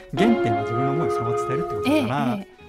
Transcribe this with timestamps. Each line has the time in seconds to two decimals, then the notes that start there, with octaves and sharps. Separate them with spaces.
0.17 C#4 F4
0.57 G#4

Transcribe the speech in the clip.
原点は自分の思いをそのまま伝えるってことだから、え